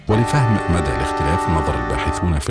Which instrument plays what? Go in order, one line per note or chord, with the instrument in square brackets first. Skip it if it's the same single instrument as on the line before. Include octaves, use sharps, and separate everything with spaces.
[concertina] D4 F#4 G4 A4 D#5 A5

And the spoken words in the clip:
ولفهم مدى الاختلاف نظر الباحثون في